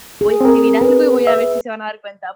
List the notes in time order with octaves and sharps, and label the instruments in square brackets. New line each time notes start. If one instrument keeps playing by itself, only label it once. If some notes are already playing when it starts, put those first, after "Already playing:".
[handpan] G#4
[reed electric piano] C4 A#4
[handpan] B4
[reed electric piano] E5